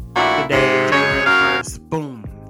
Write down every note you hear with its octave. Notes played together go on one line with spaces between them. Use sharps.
A#2 A3 A#3 D4 E4 F#4
G#2 C3
F#2 G#3 G#4 C#5
F#2 C#4 F#4 A#4 C#5 F5